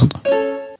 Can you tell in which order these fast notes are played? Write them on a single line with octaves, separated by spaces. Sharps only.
C#5 C#4 A4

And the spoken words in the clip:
sånt?